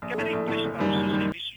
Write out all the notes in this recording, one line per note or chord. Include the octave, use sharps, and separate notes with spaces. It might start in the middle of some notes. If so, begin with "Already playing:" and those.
A#1
A2 A3
A#1
A2 A3
F#1
F#2 D#3 G3
F#1
D#3 G3